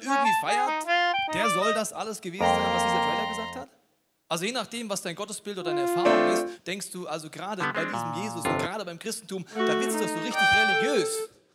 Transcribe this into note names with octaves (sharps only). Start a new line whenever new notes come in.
C#4
A5
G#4
D#4
F4
G5
D#4
D5
D#5
F2 A#3 G5 A#5 C6
F4
A3 C4 D4
D3 G3 B3
G#3 C4 D4
A#2
G1 F2 C3 F4
A3 F#4
D#4
D5 G5
A4